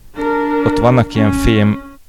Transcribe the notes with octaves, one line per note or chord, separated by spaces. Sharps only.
D4 A#4
C#4